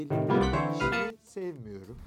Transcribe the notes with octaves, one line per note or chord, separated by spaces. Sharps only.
A2 C3 D#3
A2 C3 F3 G3 A#3 B3
C2 C4 D5 F#5 G6 B6
D3 E3 C4 E4 C5 C#5
A1 C3 B4 F5 D#6 F6
A#3 F5 A5 B5 D#6 C#7